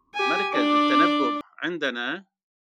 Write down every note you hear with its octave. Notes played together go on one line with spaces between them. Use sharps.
G4 G#5
D4 D5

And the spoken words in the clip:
مركز التنبه عندنا